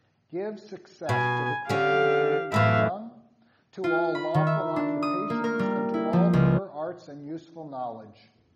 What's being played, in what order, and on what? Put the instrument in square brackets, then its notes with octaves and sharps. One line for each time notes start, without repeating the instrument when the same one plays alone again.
[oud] B2 [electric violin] G#5
[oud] D3 C#4 [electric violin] G4 F5
[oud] F#2 A2 E3 [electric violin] E5 F5
[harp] F4
B5
D#3
E5
D4
D#6
A#3
A#4
G3
E4
F3
C#2